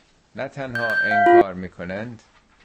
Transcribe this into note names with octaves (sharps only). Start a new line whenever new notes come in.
G6
G6
F5
F4